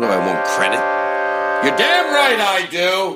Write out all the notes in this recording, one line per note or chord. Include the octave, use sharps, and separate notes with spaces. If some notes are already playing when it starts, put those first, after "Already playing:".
D4 G4 C5 C#5 D#5 F5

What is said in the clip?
do I want? Credit? You're damn right I